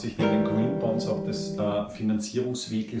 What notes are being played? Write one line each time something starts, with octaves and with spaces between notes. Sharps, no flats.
D#3 E3 G3 A#4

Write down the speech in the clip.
sich neben den Green Bonds auch das äh, Finanzierungsvehikel